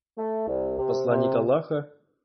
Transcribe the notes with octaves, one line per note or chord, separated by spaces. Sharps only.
A3
C2
C3
C3